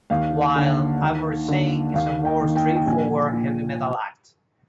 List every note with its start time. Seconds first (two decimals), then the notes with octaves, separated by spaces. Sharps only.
0.10 D#2 F5
0.56 D3
1.02 D#2
1.48 D3
1.94 D#2 F5
2.25 G5
2.41 D#3
2.55 G5
2.75 G5
2.86 A#1 G#5
3.32 A#2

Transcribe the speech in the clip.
while Armored Saint is a more straightforward heavy metal act.